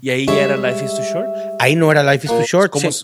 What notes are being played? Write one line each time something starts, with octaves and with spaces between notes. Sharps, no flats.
G3 G#3 C#5 E5
A#2 A#3 F#5